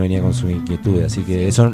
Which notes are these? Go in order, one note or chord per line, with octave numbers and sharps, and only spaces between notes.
B3
B2 A#3
A#3
B3
A3
A2 G#3
A#3
A3
A#2